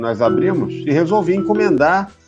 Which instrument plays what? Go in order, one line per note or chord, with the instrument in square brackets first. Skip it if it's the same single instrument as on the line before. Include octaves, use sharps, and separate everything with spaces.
[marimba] C3 F3 A#3 E4 F#4
F4
E4
F#4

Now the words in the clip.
nós abrimos, e resolvi encomendar